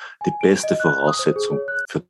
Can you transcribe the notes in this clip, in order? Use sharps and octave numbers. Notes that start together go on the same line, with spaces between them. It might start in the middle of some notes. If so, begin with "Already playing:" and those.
G#5
D7
D#5
F#6
D#6
C5
G#4
C#5
F#6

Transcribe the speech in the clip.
die beste Voraussetzung für